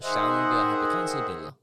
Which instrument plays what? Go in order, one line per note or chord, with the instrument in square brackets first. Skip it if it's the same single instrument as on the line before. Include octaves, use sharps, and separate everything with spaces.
[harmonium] D#3 G#4 C5 D#5 E5 F#5